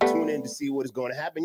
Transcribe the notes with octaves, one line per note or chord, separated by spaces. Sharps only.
G3 A3 B3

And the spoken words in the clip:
tune in to see what is going to happen.